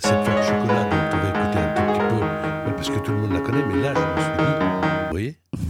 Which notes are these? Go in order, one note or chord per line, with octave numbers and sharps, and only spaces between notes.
G#2 C#5
G#2 C#5
D#5
G#2
G#2 B4
D#3
D#3
G#2
D#3
G#2 F#4
G#4
G#2 A#4
D#3
D#3
C#3
C#3
C#3
C#3
C#3
C#3
D#3 B4
D#3
D#3
F#2
D#3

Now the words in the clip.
cette femme chocolat dont on va écouter un tout petit peu, euh, parce que tout le monde la connaît, mais là, je me suis dit, vous voyez,